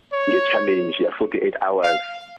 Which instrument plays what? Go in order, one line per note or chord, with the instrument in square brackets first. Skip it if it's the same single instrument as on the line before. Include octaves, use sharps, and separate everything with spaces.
[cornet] C#5
F5